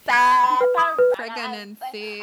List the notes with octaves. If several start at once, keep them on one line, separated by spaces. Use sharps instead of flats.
G#6
B5
B4
D#6
B4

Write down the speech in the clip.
Pregnancy.